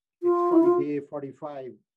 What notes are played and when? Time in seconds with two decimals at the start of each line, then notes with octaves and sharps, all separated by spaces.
0.23 F4
0.52 E4
0.63 F4